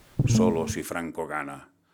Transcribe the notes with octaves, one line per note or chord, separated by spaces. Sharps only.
C#3
B2
A#2
A3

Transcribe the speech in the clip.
Solo si Franco gana,